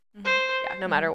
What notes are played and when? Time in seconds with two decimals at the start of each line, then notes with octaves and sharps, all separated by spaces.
0.25 C5